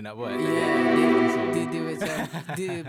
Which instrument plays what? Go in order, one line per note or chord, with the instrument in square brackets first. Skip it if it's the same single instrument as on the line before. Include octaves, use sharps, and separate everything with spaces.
[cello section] B3 E4 F#4 G4